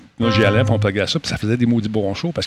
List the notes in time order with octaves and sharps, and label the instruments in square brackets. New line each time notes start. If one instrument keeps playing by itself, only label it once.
[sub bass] A2 [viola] C4
[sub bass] G#2
A2
G#2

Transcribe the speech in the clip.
Moi, j'y allais, puis on plugait ça, puis ça faisait des maudits bons shows parce